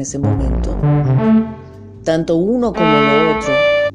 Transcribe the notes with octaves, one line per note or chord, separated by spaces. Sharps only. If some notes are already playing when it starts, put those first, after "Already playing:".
G#2
A#1
G1
D3
C3
A3
A3
D5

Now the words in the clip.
ese momento, tanto uno como lo otro